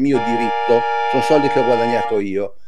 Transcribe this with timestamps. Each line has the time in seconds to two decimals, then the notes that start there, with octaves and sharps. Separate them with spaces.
0.14 A#4 D5 F5 G#5